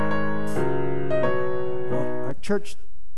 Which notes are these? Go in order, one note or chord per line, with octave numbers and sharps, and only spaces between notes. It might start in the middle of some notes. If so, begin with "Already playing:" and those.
Already playing: G#2 D#3 G#3 D#4 C#5
C#5
C#2 C#3 F#3
D#5
B2 F#3 B3 C#5
B2 B3 D#4